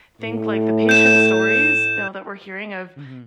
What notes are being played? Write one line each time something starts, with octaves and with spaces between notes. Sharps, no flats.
A2
G6 E7